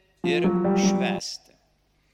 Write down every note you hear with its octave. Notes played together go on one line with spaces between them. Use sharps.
F3
F#3
G3
F#3